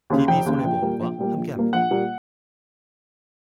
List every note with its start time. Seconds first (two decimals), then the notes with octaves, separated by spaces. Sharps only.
0.10 D#2 C#3
0.27 F1 G5
0.46 D#2 C#3
0.63 A#1
0.82 A#2 G3 A#3
1.00 A#1
1.19 A#2 G3 A#3
1.36 A#1
1.55 A#2 G3 A#3
1.73 A#1 F#5
1.91 A#2 G3 A#3